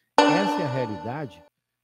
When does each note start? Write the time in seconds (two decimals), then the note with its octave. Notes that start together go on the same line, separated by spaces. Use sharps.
0.18 D4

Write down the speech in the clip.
essa é a realidade